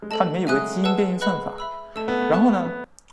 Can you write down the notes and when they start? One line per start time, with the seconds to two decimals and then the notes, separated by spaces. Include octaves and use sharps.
0.02 G#3
0.10 A3 A4 D#5 A5
0.36 F#3
0.47 G#3 E5 G#5 D#6 F#6
0.84 B4 F#5 A5 E6
1.21 B4 D#5 F#5 B5 F#6
1.58 E5 B5 E6
1.96 A3 D#5 A5 E6
2.08 B3
2.20 A3
2.32 B3 E5 A5 C#6 F#6
2.65 B3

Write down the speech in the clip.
它里面有个基因变异算法，然后呢，